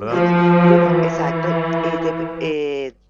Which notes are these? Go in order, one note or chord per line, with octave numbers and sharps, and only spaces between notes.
F3
E3